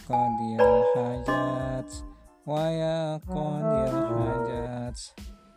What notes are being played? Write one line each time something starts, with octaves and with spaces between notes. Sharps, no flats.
G#5
B4 C#5 D5 G#5 A#5 B5
D4 D#5 C6 D6
F#3
A3
E4
A#2
A#4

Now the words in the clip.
qadiyal hajat wa ya qadiyal hajat.